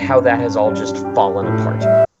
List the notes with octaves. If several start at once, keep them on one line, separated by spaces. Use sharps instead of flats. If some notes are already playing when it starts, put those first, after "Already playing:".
Already playing: G2 C#4
C#4
G3
G4
A2
G3 E5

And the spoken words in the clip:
how that has all just fallen apart.